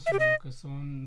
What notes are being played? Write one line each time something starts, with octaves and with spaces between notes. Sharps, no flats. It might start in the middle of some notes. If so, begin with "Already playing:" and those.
E5
G4
D#5